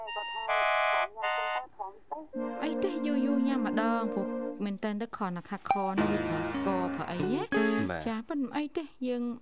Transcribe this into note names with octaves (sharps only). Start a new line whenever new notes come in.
A#5
D#5 E5 F#5 G#5 C6 D6
D#5 F#5 A5 A#5 C6
A#3 D4 C5
G5
D#2 G#2 E4 F4 D#5
C#4
D3 F#4
A3 C#4 G#4 G#6